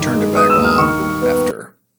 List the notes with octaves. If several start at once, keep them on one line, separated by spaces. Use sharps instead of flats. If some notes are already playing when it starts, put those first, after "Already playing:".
Already playing: G2 D#3 D6
G#3
B3 D#6
E6
D#2
F6
D#3 C#6
G3
B3